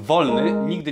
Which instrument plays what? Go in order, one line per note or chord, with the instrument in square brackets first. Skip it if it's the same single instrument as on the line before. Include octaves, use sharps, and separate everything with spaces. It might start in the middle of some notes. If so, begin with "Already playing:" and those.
[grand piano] G#3 [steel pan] A#4
[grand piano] G#3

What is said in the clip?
wolny, nigdy